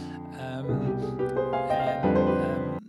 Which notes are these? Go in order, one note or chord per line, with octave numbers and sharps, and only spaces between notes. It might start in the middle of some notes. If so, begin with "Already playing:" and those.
Already playing: F2 D3
B4
C2 B2 G3 G#4
G4
G#4
G4 B4
G#4 C5
F5 G#5
D#5 G5
F5
D#5 G5
F2 D3 G3 B4
C5
G4 B4